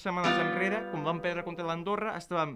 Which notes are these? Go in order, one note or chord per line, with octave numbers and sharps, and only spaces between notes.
G3 B3 F4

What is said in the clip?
setmanes enrere, quan vam perdre contra l'Andorra, estàvem